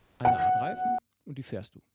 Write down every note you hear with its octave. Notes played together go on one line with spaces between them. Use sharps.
F#5